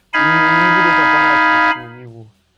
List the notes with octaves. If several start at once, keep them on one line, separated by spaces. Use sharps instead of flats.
D#4 F5 G#5 B5